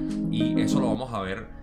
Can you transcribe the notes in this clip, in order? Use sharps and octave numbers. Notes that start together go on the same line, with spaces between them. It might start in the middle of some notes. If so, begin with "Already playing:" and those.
Already playing: E3 C4 D#4
G#3
E3
D#4
C4
G#3